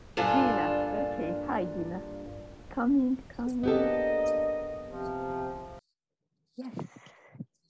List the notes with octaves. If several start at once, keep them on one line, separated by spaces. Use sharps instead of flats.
G2 A#2 D4 F4 A4 G#5
A#3 B3 D4 G4 A4 D#5
C3 F3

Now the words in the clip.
Dina. Okay. Hi, Dina. Coming, coming. Yes.